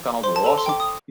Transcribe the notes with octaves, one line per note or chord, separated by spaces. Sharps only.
C5 C6
A5
A4 A#5
C6
G5 D6
D#6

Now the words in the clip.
canal do Orson e